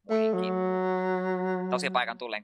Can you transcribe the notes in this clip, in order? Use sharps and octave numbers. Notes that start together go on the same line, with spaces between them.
A3
F#3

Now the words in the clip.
muihinkin. Tosi paikan tullen